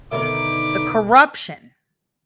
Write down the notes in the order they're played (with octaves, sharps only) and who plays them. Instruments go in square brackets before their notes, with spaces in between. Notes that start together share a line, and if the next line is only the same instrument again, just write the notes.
[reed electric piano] B2 A#4 E5 [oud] D3 D#3 D#4 [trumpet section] B4 D6